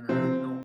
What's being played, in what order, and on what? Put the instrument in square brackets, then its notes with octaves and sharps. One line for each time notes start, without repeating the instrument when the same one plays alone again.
[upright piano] C3 F3 C4